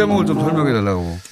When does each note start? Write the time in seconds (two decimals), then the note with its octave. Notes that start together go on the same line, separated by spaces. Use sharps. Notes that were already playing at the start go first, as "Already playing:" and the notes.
Already playing: D#3
0.09 G#1
0.36 D#3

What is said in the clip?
대목을 좀 설명해 달라고.